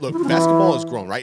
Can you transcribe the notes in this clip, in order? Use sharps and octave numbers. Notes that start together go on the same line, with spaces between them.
D#3
E4
F4
C#4
E3